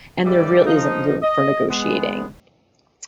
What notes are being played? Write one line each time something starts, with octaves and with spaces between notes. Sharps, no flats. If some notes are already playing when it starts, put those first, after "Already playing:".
G#2 C#3 E3 G3 G4 D5
F3 D#4
D#5
G#3 B3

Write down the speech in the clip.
and there really isn't room for negotiating.